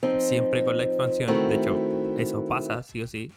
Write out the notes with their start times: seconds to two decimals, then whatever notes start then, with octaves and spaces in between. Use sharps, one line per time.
0.03 F3 C4 D#4
1.28 D#3 A3 C4 E4 F#4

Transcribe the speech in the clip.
siempre con la expansión. De hecho, eso pasa, sí o sí.